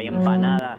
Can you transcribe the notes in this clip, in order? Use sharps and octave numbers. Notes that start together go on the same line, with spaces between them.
F#3